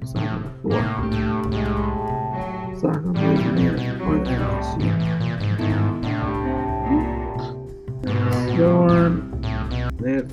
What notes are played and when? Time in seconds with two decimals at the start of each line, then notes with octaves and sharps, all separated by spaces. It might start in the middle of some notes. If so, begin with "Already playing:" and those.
0.16 A2
0.71 A2 A#3
1.12 A2 A3
1.52 A2 G#3
2.34 F#3
3.16 A2 G3
3.36 A#2
3.56 B2
3.77 B2
3.98 F#3
4.25 B2
4.39 G3
4.46 G#2
4.53 A2
4.79 G#2 E3
5.00 A2
5.20 A#2
5.40 G#2
5.61 G#2 D#3
6.03 A2 D3
6.43 C3
6.84 A#2
8.06 G#2 B2
8.48 A2
8.89 A2
9.43 A2
9.71 B2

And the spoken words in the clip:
Sock on the floor. Soccer moves me on the empty sheet. Now, Storm. There's